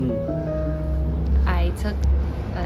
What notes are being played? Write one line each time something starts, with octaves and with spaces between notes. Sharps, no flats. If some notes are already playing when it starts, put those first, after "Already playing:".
Already playing: E2
C#5
D#3 E5
D#5
D#3
E2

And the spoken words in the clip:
うん、I took